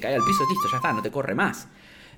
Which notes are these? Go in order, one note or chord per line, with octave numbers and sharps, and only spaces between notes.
D6
C6
C6
D6
C6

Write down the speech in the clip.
cae al piso, listo, ya está, no te corre más.